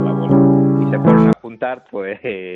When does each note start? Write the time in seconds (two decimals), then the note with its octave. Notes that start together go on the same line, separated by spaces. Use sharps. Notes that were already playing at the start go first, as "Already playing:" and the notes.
Already playing: C#3 G3 C#4 E4
0.29 C#3 G3 C#4 E4
1.05 E3 A3 E4 A4